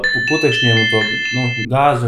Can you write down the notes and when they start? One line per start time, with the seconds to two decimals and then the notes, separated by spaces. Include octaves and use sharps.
0.04 A6
0.28 E7
0.52 G7
0.77 C7
1.01 A6
1.25 E7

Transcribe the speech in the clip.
pu- putekšņiem un to nu, gāzi